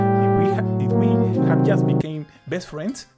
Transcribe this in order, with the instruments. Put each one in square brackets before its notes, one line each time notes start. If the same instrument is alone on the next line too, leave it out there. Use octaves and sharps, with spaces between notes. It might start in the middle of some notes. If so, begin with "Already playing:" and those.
Already playing: [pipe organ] A2 G3 G4
A2 F#3
A#3
C3 D#3 F#3 C4